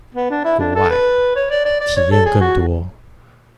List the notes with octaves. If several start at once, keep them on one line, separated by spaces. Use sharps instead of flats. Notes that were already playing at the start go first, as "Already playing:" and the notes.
B3
D4
E4
D4
A4
B4
C#5
D5
D5
D5
C#5
A4
G#4
F#4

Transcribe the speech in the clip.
国外体验更多